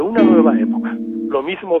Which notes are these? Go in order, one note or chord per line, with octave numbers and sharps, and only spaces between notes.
A3 A#3 D4 E4